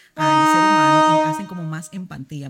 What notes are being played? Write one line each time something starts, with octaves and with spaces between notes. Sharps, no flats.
D#4 D#5